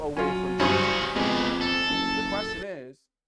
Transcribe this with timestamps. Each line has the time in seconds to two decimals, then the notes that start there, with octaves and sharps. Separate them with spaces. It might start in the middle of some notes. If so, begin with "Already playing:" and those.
0.17 F#3 C#4 F4
0.60 G2 C#4 F#4 G#4 C5
1.16 F2 B2 G#3 G4
1.61 A4
1.89 F#1